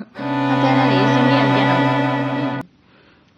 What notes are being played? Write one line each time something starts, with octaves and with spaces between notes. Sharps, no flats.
C3 B3 C#4 D4 E5